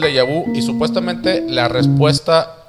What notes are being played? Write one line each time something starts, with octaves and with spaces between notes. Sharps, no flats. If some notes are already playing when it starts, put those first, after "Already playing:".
B6
A#3
E4
C#3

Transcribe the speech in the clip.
déjà vu y supuestamente la respuesta